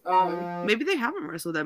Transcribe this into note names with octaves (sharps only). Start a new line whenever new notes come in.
A#5
F3